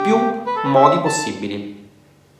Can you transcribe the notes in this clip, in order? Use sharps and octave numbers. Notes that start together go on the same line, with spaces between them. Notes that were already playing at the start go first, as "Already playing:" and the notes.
Already playing: G4
B4
A4
B4
E5
A5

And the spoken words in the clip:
più modi possibili.